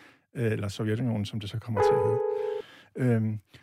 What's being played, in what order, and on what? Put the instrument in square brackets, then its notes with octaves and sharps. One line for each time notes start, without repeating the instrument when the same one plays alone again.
[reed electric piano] G#4 A4 B4